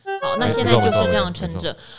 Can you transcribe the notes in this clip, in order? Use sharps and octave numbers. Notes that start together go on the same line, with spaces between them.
G4
C#5
D#3
A#4
F4
F#5
E5
C5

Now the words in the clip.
好，那现在就是这样撑着。